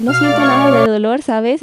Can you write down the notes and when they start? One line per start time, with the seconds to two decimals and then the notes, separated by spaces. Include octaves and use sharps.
0.08 B2 F5 F6
0.22 D5 D6
0.31 A3
0.38 C#5 C#6
0.53 C#4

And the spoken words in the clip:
no siento nada de dolor, ¿sabes?